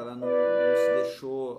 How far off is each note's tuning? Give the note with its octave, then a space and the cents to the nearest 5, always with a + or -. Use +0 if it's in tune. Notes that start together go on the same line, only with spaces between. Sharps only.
E4 +30 B4 +0 D5 +0